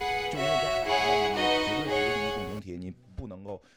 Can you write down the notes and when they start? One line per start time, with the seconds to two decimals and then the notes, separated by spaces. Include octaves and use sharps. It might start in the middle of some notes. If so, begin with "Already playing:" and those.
Already playing: G#4 B4 F#5
0.36 F#4 C#5 E5
0.86 E4 G#4 C#5 F#5
1.36 D#4 F#4 B4 D#5
1.87 G#4 C#5 F#5